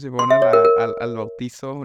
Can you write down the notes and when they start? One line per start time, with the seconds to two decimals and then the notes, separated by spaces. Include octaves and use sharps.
0.19 C6
0.30 E5
0.42 C#5
0.53 A#4
0.65 A#4